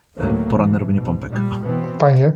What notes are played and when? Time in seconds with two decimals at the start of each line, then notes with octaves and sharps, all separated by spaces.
0.18 D2 A2 D#3 F#3 A3 A#3
0.54 G#2 B2 E3
0.90 G#2 B2
1.31 A#2 G3
1.64 B2 E3 B3 C4